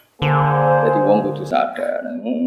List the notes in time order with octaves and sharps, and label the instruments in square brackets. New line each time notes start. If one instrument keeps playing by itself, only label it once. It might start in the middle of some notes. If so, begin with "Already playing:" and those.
[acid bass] D3 [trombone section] A#3 G#4 C5